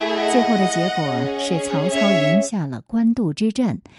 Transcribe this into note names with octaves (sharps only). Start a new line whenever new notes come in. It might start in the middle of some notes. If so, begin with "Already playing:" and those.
Already playing: A3 E4 G#4
D#5 F#5
C#4 G#4
C#5 E5